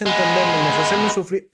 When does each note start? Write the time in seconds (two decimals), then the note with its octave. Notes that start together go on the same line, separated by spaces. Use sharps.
0.06 G#3 B3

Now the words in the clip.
entendemos, nos hacemos sufrir.